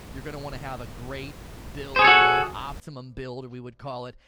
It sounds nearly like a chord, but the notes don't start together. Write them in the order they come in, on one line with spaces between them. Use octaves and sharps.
C5 G#4 C#5 A4 F#4